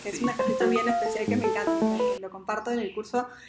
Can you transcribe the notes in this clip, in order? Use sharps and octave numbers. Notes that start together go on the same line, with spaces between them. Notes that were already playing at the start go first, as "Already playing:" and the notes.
C#6
C5
F#4
D#6
F5
A4
G#2
A4
E4
A3
B4